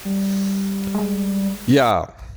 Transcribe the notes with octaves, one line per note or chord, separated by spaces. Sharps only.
G3
G#3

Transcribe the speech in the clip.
ja,